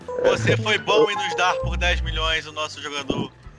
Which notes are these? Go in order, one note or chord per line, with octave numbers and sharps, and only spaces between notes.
B4
A2
A3
F#6
C6
G#5
A#4
C5
B1
G#1